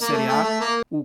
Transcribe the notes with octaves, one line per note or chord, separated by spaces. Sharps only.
A#3
A3
A3
A3
A#3